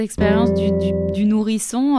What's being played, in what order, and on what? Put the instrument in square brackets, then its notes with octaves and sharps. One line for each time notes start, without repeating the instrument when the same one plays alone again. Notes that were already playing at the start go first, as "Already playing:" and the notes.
[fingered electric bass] F2 G3